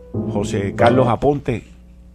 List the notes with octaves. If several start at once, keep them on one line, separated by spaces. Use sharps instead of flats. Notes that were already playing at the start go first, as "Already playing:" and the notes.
Already playing: B4
A#1 A2 F3 G#3
A#1 A2 F3 G#3 C5 D5
D5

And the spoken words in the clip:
José Carlos Aponte